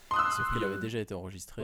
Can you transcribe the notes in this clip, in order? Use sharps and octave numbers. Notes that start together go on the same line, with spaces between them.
C6 D#6 E6 F#6